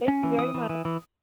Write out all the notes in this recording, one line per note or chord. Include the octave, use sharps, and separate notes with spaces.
C#4
E3
E3 D#6
E3
E3
E3